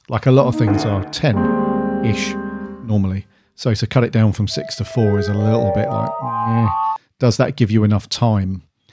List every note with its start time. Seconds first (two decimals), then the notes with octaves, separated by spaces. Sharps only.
0.40 A#3
0.52 D#4
0.67 D2
1.33 D#2 G3 G#3 C4
4.51 E5
4.98 G#4 E5 F#5 G6
5.34 A#4 C#5 D5 G5
5.88 E5 A#5 D#6
6.21 G5 G#5 C6
6.63 A5 C#6 D#6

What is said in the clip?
Like a lot of things are 10 ish normally. So to cut it down from six to four is a little bit like, yeah. Does that give you enough time